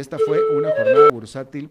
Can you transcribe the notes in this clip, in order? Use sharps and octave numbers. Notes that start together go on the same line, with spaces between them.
A4
G#4
A4
D#5
C#5
C5
A4